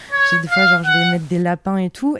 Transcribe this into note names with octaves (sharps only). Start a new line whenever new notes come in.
C#5
F5
F#5